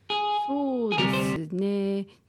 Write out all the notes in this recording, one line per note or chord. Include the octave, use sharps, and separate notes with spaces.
G#4
G#4
D2 C3 G3 A#4
C5